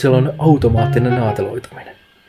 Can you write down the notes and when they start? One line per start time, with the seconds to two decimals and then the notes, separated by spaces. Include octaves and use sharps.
0.11 D#3
0.45 C#3
0.52 C3
0.60 F#2
0.69 F2
0.77 C#3 F4
1.11 F#4
1.27 G#4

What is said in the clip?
siellä on automaattinen aateloituminen.